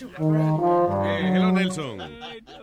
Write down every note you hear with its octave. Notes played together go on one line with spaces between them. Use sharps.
D#3
F3
G2
F#3